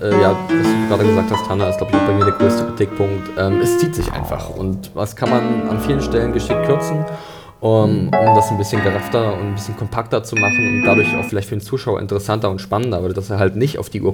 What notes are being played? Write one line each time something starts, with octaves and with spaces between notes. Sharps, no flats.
F#3
E3
A2
A3
B5
D#5
G2
E6
A#2
D#4
F4
E1
A3 A#3 D4 E5
B1 G#3 D4 F#4
E3 E4 G#4 D#5 G#5 C#6
C#3 F#3 G3
C#5 E5 F#5 G#5
A5
C#2 G#6 A#6
B3 A6 D#7
E3 F3 A3